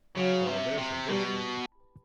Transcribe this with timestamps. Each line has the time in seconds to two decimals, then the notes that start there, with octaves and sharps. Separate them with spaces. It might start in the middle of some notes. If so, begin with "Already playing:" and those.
0.16 C#3 F#3
0.47 C3
0.78 C3
1.09 B2 G3